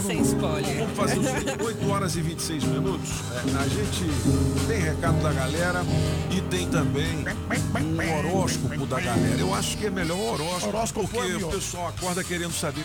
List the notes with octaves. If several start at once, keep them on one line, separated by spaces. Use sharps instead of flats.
D#2 C#3 G#3 C#4
D#2 C#3 G#3 C#4
F2 C3 D#3 G3
F2 C3 D#3 G3
F1 F2 C#3
F1 F2 C#3
F1 F2 D#3
F1 F2 D#3
G1 F2 D#3
G1 F2 D#3
F2 D#3 A#3 F4
F2 D#3 A#3 F4